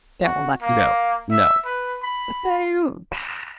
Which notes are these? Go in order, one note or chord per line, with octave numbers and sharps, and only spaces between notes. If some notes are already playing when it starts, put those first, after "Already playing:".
F#4
A#3
E5
B4
B5